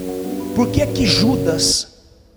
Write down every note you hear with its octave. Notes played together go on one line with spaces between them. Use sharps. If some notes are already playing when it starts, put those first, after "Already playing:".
Already playing: F#2 F#3
F#4
G2 B3
B4
A2
C#4
F#2 F#3
A2
C#3
B3
E3